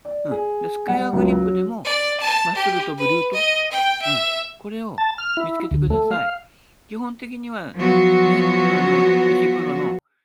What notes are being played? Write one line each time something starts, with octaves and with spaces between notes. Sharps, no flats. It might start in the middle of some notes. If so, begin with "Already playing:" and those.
D5
G#4
G3 F#5
F#1 C#2 F#2
F#3
D5
A5
G4
B4
D#5
G5
E5
A5
F6
E4
D2
A3
F5
F3 F#3 B3 F#4